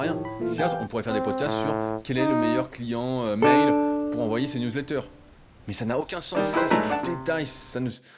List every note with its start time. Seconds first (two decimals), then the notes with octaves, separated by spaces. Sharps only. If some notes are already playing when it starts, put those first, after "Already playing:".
0.02 A2 D#3 F3 G4
0.25 B5
0.40 A#2 E3 A3 F4
0.58 E3 G4 B4 F5 G#5 G6
1.08 C4
1.45 A2
2.18 D#4
3.42 D4 A4
6.35 D#3 G3 D4
6.53 D#4 E4 G4 G#4 B4 C5
6.70 F#3 G#3 A3 D4 D#4 B4
6.90 D4 F#5 A5
7.03 C3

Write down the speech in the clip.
rien. Certes, on pourrait faire des podcasts sur quel est le meilleur client euh, mail pour envoyer ses newsletters. Mais ça n'a aucun sens. Ça, c'est du détail. Ça ne, ça